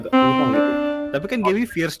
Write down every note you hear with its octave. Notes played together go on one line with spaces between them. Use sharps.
C4
D4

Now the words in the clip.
agak kurang gitu. Tapi kan Gaby fierce